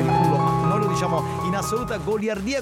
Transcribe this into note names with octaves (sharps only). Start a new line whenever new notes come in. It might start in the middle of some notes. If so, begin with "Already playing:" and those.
Already playing: C3 E3 C4
G#5
A5
C#6
D#6
C#6
A5
C6
C#6
D#6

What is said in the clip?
il culo, ma noi lo diciamo in assoluta goliardia